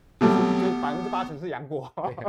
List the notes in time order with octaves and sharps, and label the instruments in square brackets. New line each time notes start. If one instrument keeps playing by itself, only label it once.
[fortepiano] B2 G3 A3 [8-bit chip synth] F#3 B3 C4
[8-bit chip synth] B3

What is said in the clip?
就是就是百分之八成是阳过，